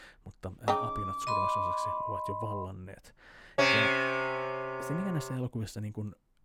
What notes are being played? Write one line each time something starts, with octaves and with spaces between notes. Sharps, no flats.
C#3 D#4 G5 D6
D#5 B5 C6
C3 C#4